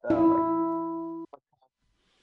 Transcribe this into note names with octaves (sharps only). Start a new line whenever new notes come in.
E4